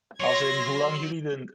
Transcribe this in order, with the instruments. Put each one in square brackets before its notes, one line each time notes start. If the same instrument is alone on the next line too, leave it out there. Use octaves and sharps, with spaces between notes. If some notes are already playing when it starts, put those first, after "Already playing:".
[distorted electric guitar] F#3 [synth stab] C#5 [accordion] C6 [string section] G#6 A#6